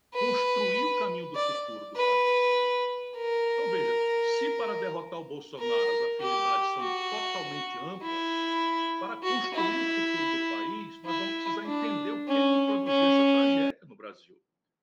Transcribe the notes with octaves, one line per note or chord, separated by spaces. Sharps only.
B4
D5
B4
A#4
A#4
G4
F#4
E4
F#4
E4
E4
D4
C#4
C#4